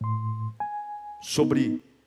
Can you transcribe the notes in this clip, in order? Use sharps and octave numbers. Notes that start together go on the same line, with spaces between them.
A2 C6
G#5
B3 D#4